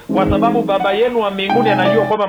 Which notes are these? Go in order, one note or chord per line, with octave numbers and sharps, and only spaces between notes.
E3 G#3 C4 D#4
F#5
C3 F3 G#3 C4 D#4 G5
G#5
D5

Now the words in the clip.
kwa sababu baba yenu wa mbinguni anajua kwamba